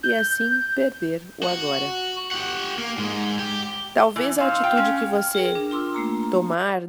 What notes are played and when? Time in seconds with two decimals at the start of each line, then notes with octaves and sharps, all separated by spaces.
0.03 G6
1.43 F#4
2.31 G4 F#5
2.78 A#3
2.97 G#2 G#3
3.39 G4
4.16 E3
4.38 C4 D#4 F5
4.63 F4 G5
4.77 C#4
5.13 G5 F6
5.35 G#4 A#4
5.55 D4
5.71 F4 C6 D6 E6
5.94 A3 A#3 A#5
6.23 A#5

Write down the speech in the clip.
e assim perder o agora. Talvez a atitude que você tomar